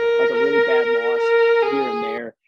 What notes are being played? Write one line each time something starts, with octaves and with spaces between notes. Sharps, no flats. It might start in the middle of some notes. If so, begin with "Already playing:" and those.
Already playing: A#4
A#4
A#4
G#4